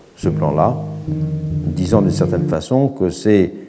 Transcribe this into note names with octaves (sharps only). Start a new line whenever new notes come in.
G#2 D#3
G#2
F2 D3 D#3
F2 D3
G2 D3 F3
D#3
F3
D3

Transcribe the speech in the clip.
ce plan-là, disant d'une certaine façon que c'est